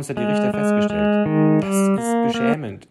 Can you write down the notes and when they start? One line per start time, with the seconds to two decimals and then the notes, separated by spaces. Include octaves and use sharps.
0.17 G#3
0.54 G#3
0.90 G#3
1.26 D#3
1.63 G3
1.98 A#3
2.34 A#3